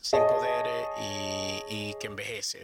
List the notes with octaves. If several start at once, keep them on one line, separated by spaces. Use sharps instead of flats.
G#4 C#5 D#5 A5